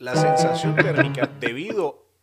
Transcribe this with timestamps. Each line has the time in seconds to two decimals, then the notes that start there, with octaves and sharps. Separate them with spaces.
0.14 D#3 B4 D#5 G5
0.39 E3
0.63 D#3
0.80 D3
0.96 C#3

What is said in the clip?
la sensación térmica, debido